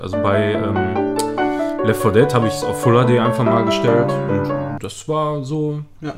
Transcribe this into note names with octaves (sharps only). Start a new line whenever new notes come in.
A3 D4 D5
E4 E5
A2 E4 E5
F#4 F#5
D4 G4 G5
A4 A5
D4 F#4 F#5
E4 E5
F#4 C#5
C#5
D3 B4
C#5
D3 B4
C#5
A3 B4
C#5
G3 E4 E5
E4 E5
C#2 D4 D5
C#5
D4 B4
C#5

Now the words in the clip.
Also bei ähm, Left 4 Dead habe ich es auf Full HD einfach mal gestellt und das war so Ja.